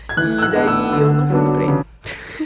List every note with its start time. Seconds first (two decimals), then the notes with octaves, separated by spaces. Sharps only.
0.09 G#6
0.17 E3 F#6
0.38 E6
0.42 F#6
0.55 B3 D4
0.68 E6
0.93 D3
1.30 F#3 B3 D4
1.68 C#3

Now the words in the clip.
E daí eu não fui no treino.